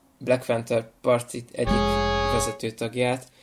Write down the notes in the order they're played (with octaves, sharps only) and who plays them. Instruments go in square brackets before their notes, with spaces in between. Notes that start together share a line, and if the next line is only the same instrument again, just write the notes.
[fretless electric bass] F1 G#3 [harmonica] G#4 C#5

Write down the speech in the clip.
Black Panther Party egyik vezető tagját,